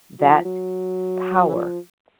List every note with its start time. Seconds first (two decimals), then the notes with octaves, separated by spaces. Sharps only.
0.20 F#3
0.32 F3
0.45 F#3
1.49 E3
1.55 F3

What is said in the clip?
that power,